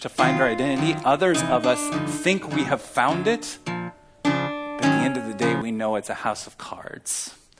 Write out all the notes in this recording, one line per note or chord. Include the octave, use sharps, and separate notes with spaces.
E2 C3 D#3 F#3 F4
F#2 D#3 F#3
F2 C3 E3 D#4
D4
G2 D3 F3 D#4
F2 C#3 F#3
F#2 D3 F#3
A#2 F3
F2 C#3 F3 D4
G#2 D#3 F#3 C#4
C#3 F3